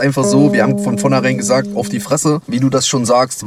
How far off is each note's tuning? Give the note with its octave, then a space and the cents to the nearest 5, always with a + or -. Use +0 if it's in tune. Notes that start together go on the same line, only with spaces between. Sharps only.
G#3 -40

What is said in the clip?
einfach so, wir haben von vornherein gesagt, auf die Fresse, wie du das schon sagst,